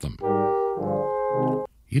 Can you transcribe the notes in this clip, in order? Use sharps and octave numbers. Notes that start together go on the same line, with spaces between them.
G#2 G3 G4 A#4
G2 D3 F3 G#4 C5
C3 D#3 G#3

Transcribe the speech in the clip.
them. You